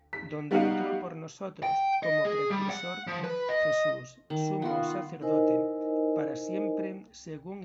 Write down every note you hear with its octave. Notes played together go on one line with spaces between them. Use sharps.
B6
G3 B3 D#4 F#4 F5 F#5
G5
D#5
G#4
G3
F#5
F3
B4
D#5
D#3
B3 F4 F#4 C6
D#4 E4 A#4 C5 D#5 G#5